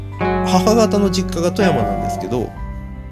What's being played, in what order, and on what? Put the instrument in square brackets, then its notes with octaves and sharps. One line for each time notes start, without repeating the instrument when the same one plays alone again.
[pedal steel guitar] F#3 [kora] G#3 F#4
[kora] E3 G3 F#5 [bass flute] F5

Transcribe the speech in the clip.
母方の実家が富山なんですけど